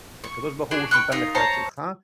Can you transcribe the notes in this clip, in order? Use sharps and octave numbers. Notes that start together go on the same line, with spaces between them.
C#6
D4 F#4 G#4 D5
G5 B5 C#6 F#6
D#4 F4 A#4
C5 C#5 A5 A#5